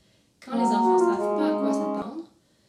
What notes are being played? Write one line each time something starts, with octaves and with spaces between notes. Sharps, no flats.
F#3 A#3
A#3
F#4
F4
G#3
D#4
C#4
C#4